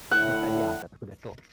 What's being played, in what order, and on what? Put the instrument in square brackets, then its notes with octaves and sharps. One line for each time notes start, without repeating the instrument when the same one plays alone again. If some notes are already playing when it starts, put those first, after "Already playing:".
[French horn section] A2 D3 E4 [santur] F#5